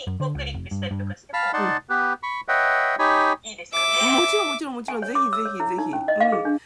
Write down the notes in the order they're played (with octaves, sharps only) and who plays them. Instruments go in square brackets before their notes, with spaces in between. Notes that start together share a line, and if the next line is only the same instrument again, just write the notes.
[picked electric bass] F#2
D3
C#2
F1
G2
G2
[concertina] F5 A5 B5 F6
D#4 D5 F#5 A5 C6
B3 G4 B4
B5 C#6
B4 C#5 D#5 E5 F#5 G5
D#4 G4 C#5 G#5 B5
[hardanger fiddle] E5 D6
[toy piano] G#5
C#5
D6
E6
C#5
E4
D#4
C#4
D#5
F5
G#4
D4